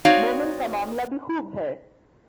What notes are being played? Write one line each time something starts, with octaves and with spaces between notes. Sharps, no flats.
C4 D#4 F#4 C#5 D5 F5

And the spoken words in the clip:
مومن کا معاملہ بھی خوب ہے۔